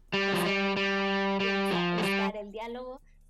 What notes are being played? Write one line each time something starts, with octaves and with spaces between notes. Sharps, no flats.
G3
F3
G3
G3
G3
F3
A3
G3